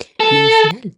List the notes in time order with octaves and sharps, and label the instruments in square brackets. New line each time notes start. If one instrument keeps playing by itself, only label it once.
[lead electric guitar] A4